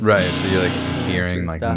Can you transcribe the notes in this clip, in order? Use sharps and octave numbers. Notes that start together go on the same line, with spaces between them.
F2 D3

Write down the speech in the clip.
Right. So you're like that sort hearing of like stuff.